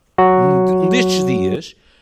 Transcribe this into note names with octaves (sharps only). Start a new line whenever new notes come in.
F#3 F#4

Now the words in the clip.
Um, um destes dias,